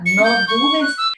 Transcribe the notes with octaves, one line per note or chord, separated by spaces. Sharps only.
C#7
G6
C#6
F#6
E6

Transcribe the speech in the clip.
no dudes